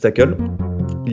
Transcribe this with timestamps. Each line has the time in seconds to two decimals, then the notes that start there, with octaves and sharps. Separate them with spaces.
0.19 F2 C4
0.39 F2 A#3
0.59 F2 F#3
0.79 C3 F#3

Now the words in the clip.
tackle. Il